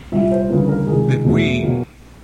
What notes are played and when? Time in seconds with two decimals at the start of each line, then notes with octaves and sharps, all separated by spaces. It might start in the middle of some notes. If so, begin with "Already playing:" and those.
0.12 C2 A#2 G3 E5
0.31 C5
0.49 D2 C#3 E3 G3 A#3 B4
0.68 A#4
0.86 C#2 C3 D#3 G#4
1.24 E2 B2 F#3 A3
1.61 B2 F#3 A#3